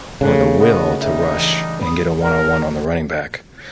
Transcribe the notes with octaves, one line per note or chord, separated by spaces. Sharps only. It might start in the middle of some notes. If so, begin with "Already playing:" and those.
C#3 A3 A4 F#6
B3 F#4 A#4 D#5
G3 D4 D#4 E5
E3
B5 D#6
A#4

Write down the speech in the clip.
or the will to rush and get a one on one on the running back.